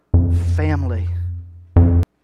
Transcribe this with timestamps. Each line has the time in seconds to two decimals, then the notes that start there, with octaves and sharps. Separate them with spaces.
0.14 F2
1.76 F2